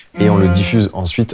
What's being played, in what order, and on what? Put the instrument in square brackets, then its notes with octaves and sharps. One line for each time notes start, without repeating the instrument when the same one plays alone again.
[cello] F3